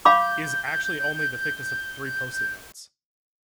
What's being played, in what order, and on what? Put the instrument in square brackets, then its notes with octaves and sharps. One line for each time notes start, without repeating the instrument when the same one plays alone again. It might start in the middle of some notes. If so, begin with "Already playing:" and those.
[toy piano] F5 B5 D6 [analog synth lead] G6